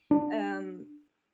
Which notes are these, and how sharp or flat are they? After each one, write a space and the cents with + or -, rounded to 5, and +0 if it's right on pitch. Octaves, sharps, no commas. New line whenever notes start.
D4 +15